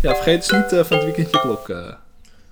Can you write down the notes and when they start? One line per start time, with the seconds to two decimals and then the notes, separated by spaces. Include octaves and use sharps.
0.08 G4 D5 F#5
0.49 G4 B4 F#5 F#6
0.92 A4 C5 G5
1.34 C5 E5 G5 D6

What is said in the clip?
Ja, vergeet dus niet van het weekend je klok eh,